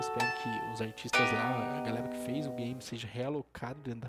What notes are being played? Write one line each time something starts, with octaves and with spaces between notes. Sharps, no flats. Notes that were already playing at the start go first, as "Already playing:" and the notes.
Already playing: F#4 A4
A5
B3 D#4 G4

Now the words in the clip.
Espero que os artistas lá, a galera que fez o game, seja realocado dentro da